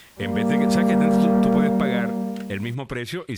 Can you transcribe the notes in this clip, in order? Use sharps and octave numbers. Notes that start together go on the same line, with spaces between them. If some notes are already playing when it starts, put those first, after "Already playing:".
G3 A#3